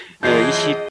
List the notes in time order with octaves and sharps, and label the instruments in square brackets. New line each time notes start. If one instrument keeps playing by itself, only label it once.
[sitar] F#2 E3 F4 [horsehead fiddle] G#4 A5 [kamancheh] D#5 [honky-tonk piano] G6 C7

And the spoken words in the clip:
呃，一七。